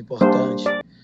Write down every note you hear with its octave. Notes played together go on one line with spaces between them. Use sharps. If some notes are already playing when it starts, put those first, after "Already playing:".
G3 A#3 D4 C5
D5